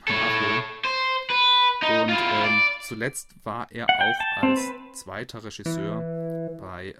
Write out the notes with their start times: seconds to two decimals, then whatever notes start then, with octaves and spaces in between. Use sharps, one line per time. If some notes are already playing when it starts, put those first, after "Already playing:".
0.08 A4 C#5
0.85 C5
1.30 B4
1.82 D#4
2.09 E4 F4
2.44 D5
3.89 F#5
4.01 G5
4.20 A5
4.43 C4
4.57 B4
5.66 E3